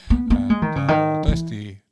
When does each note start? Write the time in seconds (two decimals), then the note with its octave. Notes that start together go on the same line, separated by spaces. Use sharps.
0.10 B3
0.30 B3
0.50 G#3
0.62 D#3
0.76 C#3
0.88 D#3
1.28 E3